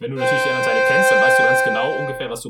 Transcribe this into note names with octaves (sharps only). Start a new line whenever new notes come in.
C5 G5